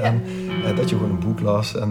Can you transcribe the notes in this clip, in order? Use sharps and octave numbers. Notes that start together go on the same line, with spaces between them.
F#3
A2 E3 F3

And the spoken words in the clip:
En eh, dat je gewoon een boek las en